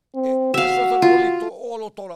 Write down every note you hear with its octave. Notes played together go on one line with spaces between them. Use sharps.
C4
F#4 E5 F5
F4